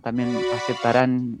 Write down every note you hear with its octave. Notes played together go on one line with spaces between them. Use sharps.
F#4 D5 B5
F5 F#5 C#6